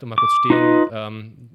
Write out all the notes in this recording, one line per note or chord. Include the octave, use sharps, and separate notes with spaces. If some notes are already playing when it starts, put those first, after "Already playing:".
D6
D#4 F4 B4 D#5